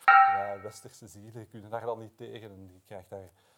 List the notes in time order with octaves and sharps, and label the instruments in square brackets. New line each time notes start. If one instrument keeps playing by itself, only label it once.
[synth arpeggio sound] G5 E6 F6 A#6 C#7